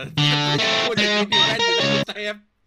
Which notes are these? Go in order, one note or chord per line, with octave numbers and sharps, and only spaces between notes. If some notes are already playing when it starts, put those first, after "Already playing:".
D3
A3 C4
G#3
C#2 A#5
A#4
C#2 C#5